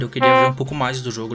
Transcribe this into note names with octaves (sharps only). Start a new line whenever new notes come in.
C4